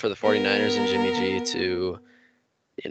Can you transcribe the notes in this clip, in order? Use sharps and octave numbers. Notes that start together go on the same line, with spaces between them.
B3 A#4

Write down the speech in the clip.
for the 49ers and Jimmy G to, you